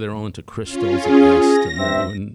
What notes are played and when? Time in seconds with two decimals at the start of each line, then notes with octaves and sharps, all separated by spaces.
0.61 C#4 F4
1.03 G#4
1.37 A#6
1.78 G2 C4 E5